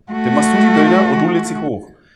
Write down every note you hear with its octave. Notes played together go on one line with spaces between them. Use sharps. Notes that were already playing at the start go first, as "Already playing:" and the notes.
A3 F#4